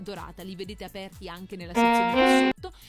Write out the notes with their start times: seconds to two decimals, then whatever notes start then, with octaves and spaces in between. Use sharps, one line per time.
1.75 A#3
2.15 C4 F#4